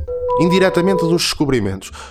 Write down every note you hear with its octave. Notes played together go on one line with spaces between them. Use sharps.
B4
B5
B5
B4
A4